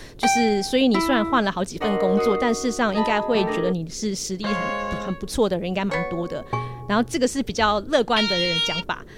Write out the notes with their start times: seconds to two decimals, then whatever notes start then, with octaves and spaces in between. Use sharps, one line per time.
0.23 G5
0.94 E4
1.80 D4 A#4 C#5 D#5 F#5 C6
2.17 F#4 D#6 C7 C#7
2.93 G#4 D#5 G#5 A5 B5
3.34 A3 G4 A4
3.47 D4 G#4 A#4
4.44 G#3 C5 C#5 F5
5.91 B3 C#5
6.53 B2 G#4 G#5 C#6
8.18 A#4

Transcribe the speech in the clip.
就是，所以你虽然换了好几份工作，但事实上应该会觉得你是实力很很不错的人，应该蛮多的。然后这个是比较乐观的讲法。